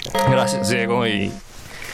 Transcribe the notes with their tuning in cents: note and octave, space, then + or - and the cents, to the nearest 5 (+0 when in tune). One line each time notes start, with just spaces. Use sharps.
G3 +0 A4 +0 F5 -25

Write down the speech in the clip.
Gracias, Diego, y